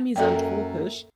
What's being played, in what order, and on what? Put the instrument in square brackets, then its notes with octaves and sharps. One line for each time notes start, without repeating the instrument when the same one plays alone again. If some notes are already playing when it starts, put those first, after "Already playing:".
[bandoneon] F#2 [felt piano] A#3 E5 [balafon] A4 D5 G5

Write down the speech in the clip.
misanthropisch,